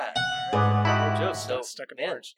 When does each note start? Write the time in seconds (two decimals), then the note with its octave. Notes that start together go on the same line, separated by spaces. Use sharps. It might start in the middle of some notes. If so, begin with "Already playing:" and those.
0.16 F#5
0.53 G#2 G#4 B4 D5
0.85 E4 F#4 G4 D#5 A5 B5